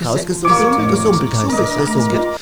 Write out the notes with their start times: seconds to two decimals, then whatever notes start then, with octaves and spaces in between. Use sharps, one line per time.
0.02 F3
0.45 F2 F3 A#3 G4 C#5 D6
0.76 F2 A2
1.49 E3 D4 A#4 D#5
1.86 A3 A#4
2.09 F4 D#5 G5